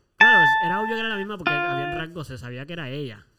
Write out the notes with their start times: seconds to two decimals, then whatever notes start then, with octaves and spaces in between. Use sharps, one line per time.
0.21 A5
1.47 F4